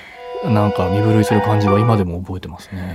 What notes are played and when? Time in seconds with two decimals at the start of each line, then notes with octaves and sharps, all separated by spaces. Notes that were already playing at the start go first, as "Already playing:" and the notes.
0.16 B4 F5 F#5
1.29 G5 G#5 A#5
1.67 F#4 D6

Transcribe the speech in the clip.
なんか身震いする感じは今でも覚えてますね。